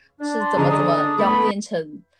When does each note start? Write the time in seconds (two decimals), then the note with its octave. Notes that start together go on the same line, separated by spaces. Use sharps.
0.21 D4
0.41 C6
0.57 D3 G#4 D#5 A#5
0.70 D#6
1.19 A3 B3 B5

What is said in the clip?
是怎么怎么样变成